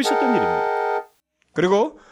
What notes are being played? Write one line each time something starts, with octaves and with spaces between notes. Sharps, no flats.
G#4 A#4 D#5 F#5 G5 A5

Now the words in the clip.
있었던 일입니다. 그리고